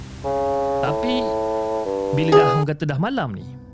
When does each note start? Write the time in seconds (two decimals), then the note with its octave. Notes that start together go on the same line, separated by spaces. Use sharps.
0.24 C#3
0.86 A2
1.86 G2
2.32 E2 G#4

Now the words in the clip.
Tapi bila dah orang kata dah malam ni